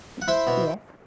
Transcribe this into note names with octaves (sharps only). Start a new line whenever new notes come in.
F#5
E4 C5 E5
B2